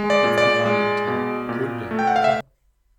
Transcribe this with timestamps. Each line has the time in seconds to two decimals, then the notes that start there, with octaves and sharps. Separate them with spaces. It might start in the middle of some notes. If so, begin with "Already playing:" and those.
Already playing: G#3
0.10 D5
0.24 A#2
0.38 D5
0.65 G#3
1.08 B2
1.49 A#2
1.91 A3
1.99 G5
2.07 F#5
2.16 F5
2.24 E5